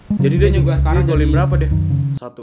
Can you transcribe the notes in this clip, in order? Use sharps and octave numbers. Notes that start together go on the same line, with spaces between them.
G#3
C#3 F#3
C#2
C#3
C#2
C#3
C#2
C#3
C#2
F#2 D#3
C#3